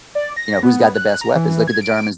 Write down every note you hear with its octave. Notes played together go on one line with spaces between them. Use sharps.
D5
A#6
B3
F#6
A#5
E3
G#6
D7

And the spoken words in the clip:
you know, who's got the best weapons. Look at the Germans